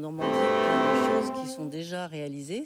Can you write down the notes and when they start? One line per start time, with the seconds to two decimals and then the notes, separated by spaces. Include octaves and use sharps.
0.20 G2 B2 A3 C4